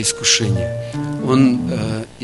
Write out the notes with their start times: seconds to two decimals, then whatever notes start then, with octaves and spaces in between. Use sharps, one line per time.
0.03 A#4
0.41 A#2
0.56 D5
0.94 D3
1.19 A3
1.32 B2
1.59 F2
1.74 D#2